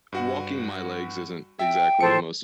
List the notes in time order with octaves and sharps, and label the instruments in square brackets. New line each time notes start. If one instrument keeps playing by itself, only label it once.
[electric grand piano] G2 F#4 F#5
[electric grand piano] E5 [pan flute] G5
[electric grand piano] A2 F3 C#7 [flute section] A4 C5